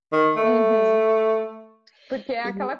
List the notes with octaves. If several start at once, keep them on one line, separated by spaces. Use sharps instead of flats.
D#3
A3